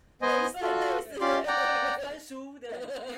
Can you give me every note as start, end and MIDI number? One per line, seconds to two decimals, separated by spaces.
0.22 0.47 59
0.22 0.47 72
0.22 0.47 75
0.22 0.47 80
0.62 0.98 65
0.62 0.98 66
0.62 0.98 69
1.21 1.38 61
1.21 1.38 65
1.21 1.38 67
1.21 1.38 74
1.21 1.38 84
1.21 1.38 86
1.48 1.94 74
1.48 1.94 78
1.48 1.94 79
1.48 1.94 82